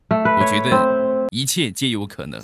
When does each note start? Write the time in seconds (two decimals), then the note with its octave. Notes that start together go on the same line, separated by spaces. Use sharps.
0.11 A3
0.25 B4
0.41 C#5
0.72 C4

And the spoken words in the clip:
我觉得一切皆有可能。